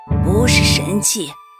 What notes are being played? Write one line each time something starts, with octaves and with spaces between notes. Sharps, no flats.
F#1 D#2 G#2 D3 F#3